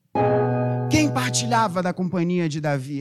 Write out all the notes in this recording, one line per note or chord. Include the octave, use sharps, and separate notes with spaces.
B2 G#4 D#5 G#5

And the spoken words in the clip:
Quem partilhava da companhia de Davi?